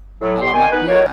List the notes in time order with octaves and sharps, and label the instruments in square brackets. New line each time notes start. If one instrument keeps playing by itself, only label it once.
[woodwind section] A2 F#3
G4 C6
D#3 A#3 D5 G5 G#5
B3 D#4 B4
A#3 D#4 F4 F#4 A4 C#5